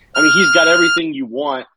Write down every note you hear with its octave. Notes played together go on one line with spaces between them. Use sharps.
F6